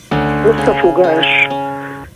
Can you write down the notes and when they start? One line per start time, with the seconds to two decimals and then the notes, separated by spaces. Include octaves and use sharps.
0.11 D2 D3 C#4
0.58 C#3
1.04 C#3
1.50 C#4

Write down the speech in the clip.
összefogás